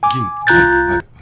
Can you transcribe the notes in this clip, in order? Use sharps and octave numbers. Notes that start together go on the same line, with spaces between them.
G#5 D6
C2 F4 A#5 F#6 G6 A6